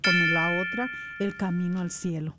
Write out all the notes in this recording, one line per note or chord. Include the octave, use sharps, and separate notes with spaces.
F6 A6 C#7 D7 E7 G7